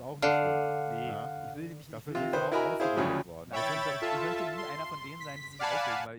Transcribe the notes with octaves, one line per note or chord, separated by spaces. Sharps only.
D3 F5 F#5
C3 F4
D#3 B4 C5
E4 F#4 A#4 D#5 G#5 B5
E4 G#4 C5 F5 C6
D2 A2 C#3 F3 F#3
C#5 E5 G5 B5 A6
F4 A4 E5 A5
C6
B6
D5 F5 F#5 G#5 A5 B5